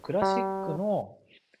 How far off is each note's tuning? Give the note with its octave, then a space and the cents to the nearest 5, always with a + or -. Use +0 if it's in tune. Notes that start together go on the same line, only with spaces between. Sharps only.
G3 -30